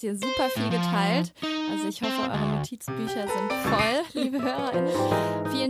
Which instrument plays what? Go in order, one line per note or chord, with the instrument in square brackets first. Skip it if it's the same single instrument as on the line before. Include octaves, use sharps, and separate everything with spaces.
[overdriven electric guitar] C5
A2
F3
D#4
C4
D2
[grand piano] C3
G4
A4 B4 A#5
C4 D5 D7
C#2 B2 D3 G#3 C#6 A6
D6 A#6 C7 D7 D#7
[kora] D5 E5
B3
F3
G#2 G3
E3 G#3 D#4 A#4
D#4